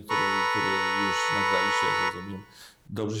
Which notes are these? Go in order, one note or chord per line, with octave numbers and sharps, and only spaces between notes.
A4 B4 A#5 B5 C#6